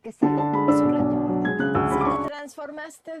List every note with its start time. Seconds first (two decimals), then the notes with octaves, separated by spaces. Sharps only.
0.22 D3 A5
0.37 D4 A5
0.53 G#3 B5
0.68 D4 E6
0.84 B2
0.99 B1
1.13 B2
1.29 F#3
1.45 G#3 G#6
1.59 C#3 F#6
1.75 D2 E6
1.90 C#3 B5
2.01 D6
2.05 D4 C#6